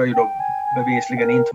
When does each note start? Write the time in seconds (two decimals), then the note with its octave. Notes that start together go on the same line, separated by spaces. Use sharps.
0.14 G5
0.40 G#5
0.65 G#5
0.91 G5
1.17 A#4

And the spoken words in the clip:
är ju då bevisligen inte